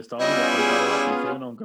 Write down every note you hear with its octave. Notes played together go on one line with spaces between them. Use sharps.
G3 B3 C#4 E4 F4 D#5
G#4